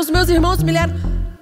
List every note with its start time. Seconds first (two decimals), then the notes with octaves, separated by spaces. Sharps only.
0.14 G#1
0.37 G#1
0.59 D#3
0.81 F2
1.04 F1